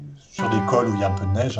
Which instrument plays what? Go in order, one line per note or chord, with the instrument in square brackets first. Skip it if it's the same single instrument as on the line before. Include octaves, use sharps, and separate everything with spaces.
[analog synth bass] G3 [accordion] G4 [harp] B5 F#6